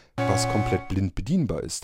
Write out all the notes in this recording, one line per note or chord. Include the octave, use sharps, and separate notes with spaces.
A#2 C#4 C#5 F#5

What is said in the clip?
was komplett blind bedienbar ist.